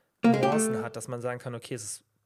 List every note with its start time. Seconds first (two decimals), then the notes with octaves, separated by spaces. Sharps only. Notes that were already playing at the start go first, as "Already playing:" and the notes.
0.24 A#3
0.34 G#3
0.43 G4
0.52 A3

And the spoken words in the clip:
Nuancen hat, dass man sagen kann, okay, es ist